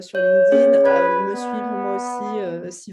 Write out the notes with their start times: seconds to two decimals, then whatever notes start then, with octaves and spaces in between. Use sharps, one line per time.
0.15 C#5 G6
0.52 C#4 G#4 C#5
0.85 B4 D5 G#6
1.33 B3